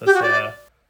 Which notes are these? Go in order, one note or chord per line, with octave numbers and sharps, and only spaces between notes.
G4
F#4
D5